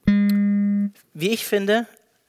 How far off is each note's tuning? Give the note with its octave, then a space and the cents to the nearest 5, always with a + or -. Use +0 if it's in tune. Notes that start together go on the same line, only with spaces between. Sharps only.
G#3 -40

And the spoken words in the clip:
Wie ich finde,